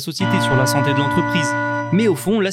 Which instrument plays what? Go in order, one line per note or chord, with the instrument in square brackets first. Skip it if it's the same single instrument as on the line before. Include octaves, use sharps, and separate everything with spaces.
[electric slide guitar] A#2 [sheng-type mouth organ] D4 B5